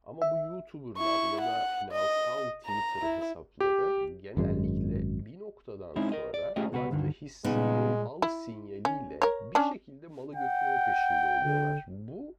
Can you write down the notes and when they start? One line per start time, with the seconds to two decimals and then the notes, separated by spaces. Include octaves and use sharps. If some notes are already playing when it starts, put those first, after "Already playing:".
0.22 E5
0.98 E4 C#6
1.41 F#5
1.92 D#5
2.66 A#5
3.02 E4
3.60 G4
4.37 G#1 F#2 G#3
5.96 G#3 C4 C#4 D#4 E4
6.12 A#4 D#5
6.34 D5
6.56 A3 C#4 F4 G4 G#4 D#5
6.72 C#2 B2 F#4 A4 B4
6.91 D2 G2 D3 D#3
7.44 A#2 C#3 G3 G#3 B3 D#4
8.22 E4
8.85 C#4
9.22 A#4 C#5
9.55 C#4 D4
10.35 F#5 G5
11.44 D3